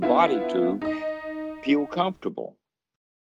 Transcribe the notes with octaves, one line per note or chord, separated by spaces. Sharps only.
B3 D4 E4 F4
D#4 D#5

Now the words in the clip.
body to feel comfortable,